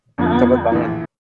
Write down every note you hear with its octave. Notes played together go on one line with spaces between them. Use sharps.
F2 D3 F3
A#1 A2 E3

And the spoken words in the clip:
uh-huh. cepet banget.